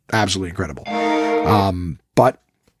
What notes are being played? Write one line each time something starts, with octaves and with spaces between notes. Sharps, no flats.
A3 D#4 A#4 F5